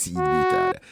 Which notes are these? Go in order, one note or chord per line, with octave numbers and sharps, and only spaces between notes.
F#4